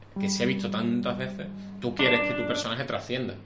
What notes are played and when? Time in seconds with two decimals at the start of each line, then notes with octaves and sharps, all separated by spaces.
0.16 G3
1.99 D4